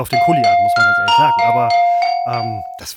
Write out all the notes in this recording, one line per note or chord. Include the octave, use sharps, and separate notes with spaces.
F5
F5
F6
A#5
F5
F5
F#5
F#5